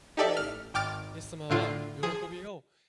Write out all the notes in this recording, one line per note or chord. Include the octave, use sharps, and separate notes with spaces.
D#4 G4 A4 D5 E5
A1 F6
G#1 G5 D6 F6 A6 D7
A2 D3 F4
F3 G#4